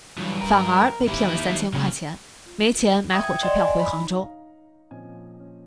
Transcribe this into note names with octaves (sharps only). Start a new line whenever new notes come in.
G2 E3 F#3
A#4
D#3 E4 G4
A#2 C#3 F#3
E5 G5 D#6 G#6
G5 G#6
D5 D#5 F#5 C6
G#5
B5